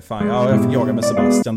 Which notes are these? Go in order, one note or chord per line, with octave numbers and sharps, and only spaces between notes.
G#3
G#2 B2 E4 G4
D5
G#3 B3 F#4 G#4 B4 F5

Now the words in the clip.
Fan. Ja jag fick jaga med Sebastian.